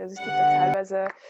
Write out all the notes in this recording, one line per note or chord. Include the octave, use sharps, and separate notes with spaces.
D3 G3 B3 F#5